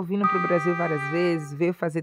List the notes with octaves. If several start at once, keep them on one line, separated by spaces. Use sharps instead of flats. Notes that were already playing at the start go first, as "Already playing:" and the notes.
G4 D#6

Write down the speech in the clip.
vindo para o Brasil várias vezes, veio fazer